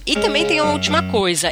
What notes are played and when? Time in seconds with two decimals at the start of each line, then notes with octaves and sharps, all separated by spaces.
0.15 G#3 C#4
0.40 C#3
0.63 F#2
0.87 F#2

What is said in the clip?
E também tem uma última coisa.